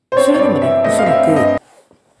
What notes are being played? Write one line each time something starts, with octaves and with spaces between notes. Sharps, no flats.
C5
C4 C#5
C#5
G2 D5
E3 E5
A3 D#5
F5
C4 E5
G2
D#5